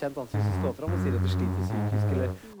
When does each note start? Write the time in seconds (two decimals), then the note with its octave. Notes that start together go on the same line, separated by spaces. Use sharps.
0.34 G#2
0.51 F#2
0.87 F#2
1.69 A2
1.75 G#2
1.92 G#2
2.10 F#2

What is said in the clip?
kjent ansikt som står fram og sier at de sliter psykisk, eller mm.